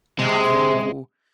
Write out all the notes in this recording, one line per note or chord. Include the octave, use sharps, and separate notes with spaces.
C3 G#3